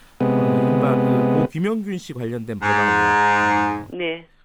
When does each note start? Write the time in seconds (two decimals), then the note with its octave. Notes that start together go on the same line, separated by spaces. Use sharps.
0.21 C3 G#3 B3
2.63 G#2